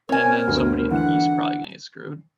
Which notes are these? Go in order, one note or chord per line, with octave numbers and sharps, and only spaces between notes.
C4 A#4 C#5 G#5
D2 B3
D3 E3 F#5